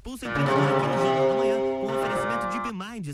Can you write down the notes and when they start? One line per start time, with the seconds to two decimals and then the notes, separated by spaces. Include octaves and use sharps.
0.25 A#2
0.35 C#3
0.46 C3
0.56 C#3
0.66 C3
0.79 A#2
0.93 C3
1.88 C3
2.02 A#2
2.16 A#2